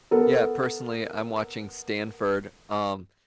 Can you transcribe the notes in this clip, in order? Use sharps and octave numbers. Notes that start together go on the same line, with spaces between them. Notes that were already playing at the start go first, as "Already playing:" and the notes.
B3 A4 A#4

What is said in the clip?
Yeah, personally, I'm watching Stanford um,